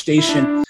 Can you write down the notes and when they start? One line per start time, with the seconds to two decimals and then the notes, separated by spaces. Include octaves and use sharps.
0.18 E4
0.29 D4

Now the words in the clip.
Station,